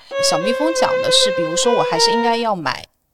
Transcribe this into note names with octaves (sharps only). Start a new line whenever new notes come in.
C#5
C5
B4
A#4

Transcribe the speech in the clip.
小蜜蜂讲的是，比如说我还是应该要买，